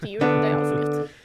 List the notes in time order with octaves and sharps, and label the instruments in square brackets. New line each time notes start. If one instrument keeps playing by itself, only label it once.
[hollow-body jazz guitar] D3 B3